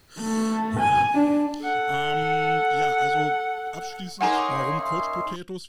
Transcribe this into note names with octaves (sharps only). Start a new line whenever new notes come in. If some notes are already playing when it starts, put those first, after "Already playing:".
A3
G#5
D4
A4 F#5
A#3 D#4 G#4 C#5 F#5 G#5 A#5 C6
C#4 E5 C6